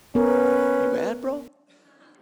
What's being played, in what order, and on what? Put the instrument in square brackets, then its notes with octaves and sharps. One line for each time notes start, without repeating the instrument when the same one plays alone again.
[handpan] B3 A#4 [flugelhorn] C#4 [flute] B4